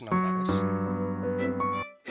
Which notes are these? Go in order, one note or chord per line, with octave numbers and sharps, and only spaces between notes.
F#3 C#6
G2
B3
B3
C#6